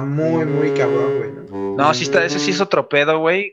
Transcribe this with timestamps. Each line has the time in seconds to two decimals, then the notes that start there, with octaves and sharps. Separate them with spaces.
0.20 B2
0.46 C#3
1.50 G2
1.76 B2
2.02 C#3
2.29 D3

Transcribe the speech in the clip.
muy, muy cabrón, güey, ¿no? No, sí está, ese sí es otro pedo, güey.